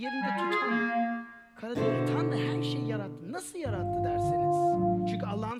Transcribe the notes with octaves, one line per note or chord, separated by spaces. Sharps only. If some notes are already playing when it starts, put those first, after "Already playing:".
G#5
G3
F4
G#4
A#3
B2 D3 E4 A4 C5
G#1 G2 F4
D3
A1 F#3 D4